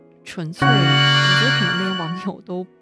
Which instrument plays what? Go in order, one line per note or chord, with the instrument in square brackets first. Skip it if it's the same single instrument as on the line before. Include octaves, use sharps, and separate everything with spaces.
[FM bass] C#3 [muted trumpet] A#3 [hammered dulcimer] F#4 [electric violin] D5 F#6